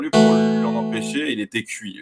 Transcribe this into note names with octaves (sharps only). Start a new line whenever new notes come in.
E3 A3 F#4